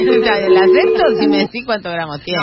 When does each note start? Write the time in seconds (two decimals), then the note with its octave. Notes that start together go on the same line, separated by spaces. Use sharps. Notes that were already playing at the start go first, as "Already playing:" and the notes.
Already playing: F#4
0.09 A4
0.28 C#5
0.47 F#4
0.65 F#4
0.84 A4
1.02 A4
1.21 D4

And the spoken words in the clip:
o sea, la acepto si me decís cuántos gramos tiene.